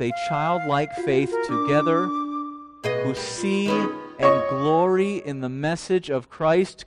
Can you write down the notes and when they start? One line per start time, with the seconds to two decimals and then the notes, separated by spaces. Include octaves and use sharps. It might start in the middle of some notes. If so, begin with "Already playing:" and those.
0.09 F5
0.97 F4 F#4
1.31 A#4
1.49 D4 D6
2.84 B2 G#4 B4 D#5
3.17 G3 A#4
3.36 F4
3.66 D#3 B3 C#4 G#4
4.23 C#5 D#5 C#6